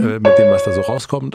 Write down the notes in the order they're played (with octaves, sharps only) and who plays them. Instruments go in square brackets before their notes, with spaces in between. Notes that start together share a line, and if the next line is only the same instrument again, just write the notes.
[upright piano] C#5